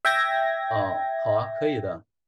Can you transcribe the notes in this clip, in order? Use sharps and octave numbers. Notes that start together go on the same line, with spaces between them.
E5 G5 G#6 A#6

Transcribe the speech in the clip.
哦，好啊，可以的。